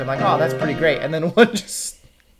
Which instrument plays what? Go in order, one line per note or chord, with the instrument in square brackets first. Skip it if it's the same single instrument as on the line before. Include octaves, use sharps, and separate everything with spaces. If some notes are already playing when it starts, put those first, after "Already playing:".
Already playing: [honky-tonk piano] D#3 A#3 D#4
[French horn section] C3 [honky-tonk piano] D#3 A#3 D#4
[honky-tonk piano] D#3 A#3 D#4 [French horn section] F3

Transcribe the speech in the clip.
I'm like, "Oh, that's pretty great." And then one just